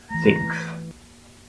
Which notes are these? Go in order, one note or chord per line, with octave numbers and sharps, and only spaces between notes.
E3 A3 A#5